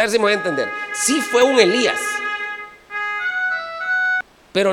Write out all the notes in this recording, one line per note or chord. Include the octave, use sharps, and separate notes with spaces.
G#4
G#4
F#5
E5
F#5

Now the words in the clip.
ver si me voy a entender. Sí fue un Elías. Pero